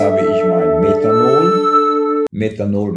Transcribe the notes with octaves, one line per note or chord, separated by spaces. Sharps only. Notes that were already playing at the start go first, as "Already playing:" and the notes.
Already playing: D4 A4 E5
E6